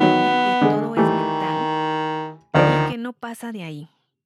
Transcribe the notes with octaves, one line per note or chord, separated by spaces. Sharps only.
D#3 F#3 B3
D3 G#3
D#3 E3 G3 A3
D2 D#3 F3 D5